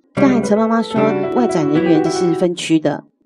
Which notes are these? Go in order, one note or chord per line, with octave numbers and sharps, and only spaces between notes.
C#2 C#3 G3 C#5
B4
A4
A4
C#3 G3 D4 G4
F#4
E4
F#4
E4
F#4
E3 B3 E4 F#4
G4
F#4
E4
F#4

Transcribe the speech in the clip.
刚才陈妈妈说，外展人员是分区的。